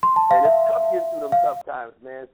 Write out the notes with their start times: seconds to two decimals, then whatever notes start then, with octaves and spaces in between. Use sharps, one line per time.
0.03 C6
0.16 A5
0.31 F5
0.45 E5
1.32 F5